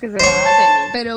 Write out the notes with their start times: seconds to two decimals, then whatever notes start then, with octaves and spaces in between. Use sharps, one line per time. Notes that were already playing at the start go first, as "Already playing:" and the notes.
0.20 C5 C#5
0.45 A5